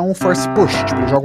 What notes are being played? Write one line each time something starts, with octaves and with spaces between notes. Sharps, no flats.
C3
C3
G1
G1 E5
C3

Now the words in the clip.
um force push, tipo, ele joga